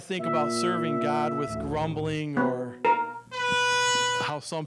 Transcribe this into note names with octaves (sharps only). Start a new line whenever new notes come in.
A#2 E5
A1 D2
B3
A#4
B4